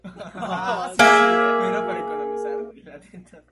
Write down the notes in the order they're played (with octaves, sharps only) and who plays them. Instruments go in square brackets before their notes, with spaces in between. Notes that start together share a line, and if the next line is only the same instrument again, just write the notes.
[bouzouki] A#3 G#4 E5